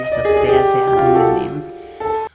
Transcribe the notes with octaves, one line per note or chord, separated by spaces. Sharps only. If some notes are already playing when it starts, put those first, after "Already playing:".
Already playing: D#5
D5
G#4
G#4
G4
G4
F4
F#4
A4
A4